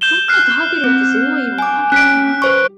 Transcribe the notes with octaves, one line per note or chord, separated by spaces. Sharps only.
G6 E7 G7
F6 F#6 C7
C4
G#5 D6
C#4 F#6 B6 D7
B4 C5 C#6